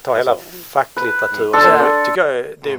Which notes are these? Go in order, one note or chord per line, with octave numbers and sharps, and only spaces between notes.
B4
D4 A4 C6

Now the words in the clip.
ta hela alltså, facklitteraturen mm. som ja. tycker jag det är mm.